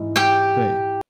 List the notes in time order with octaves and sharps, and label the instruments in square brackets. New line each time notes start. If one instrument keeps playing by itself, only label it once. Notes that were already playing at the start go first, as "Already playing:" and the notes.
Already playing: [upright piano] G#2 E3 G#3 E4
[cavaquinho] G4 G5